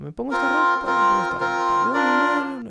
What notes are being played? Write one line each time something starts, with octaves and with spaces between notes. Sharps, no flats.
C4 F4 A#4
C4 F4 A#4
C4 F4 A#4
D4 F4 A#4 D5